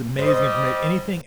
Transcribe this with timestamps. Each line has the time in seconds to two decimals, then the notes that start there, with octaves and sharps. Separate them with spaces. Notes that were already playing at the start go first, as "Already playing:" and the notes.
0.19 G3 G#3 C5 D#5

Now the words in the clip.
amazing information. Anything